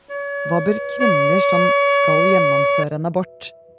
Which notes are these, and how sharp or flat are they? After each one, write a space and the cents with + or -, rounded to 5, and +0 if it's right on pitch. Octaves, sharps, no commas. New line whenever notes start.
C#5 +35
C#5 +35